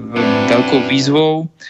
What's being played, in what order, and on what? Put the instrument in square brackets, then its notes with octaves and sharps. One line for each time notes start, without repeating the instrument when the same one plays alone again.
[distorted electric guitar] F#2 [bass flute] C4 [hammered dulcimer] D4 E4 F#4 [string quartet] B4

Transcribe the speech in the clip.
velkou výzvou,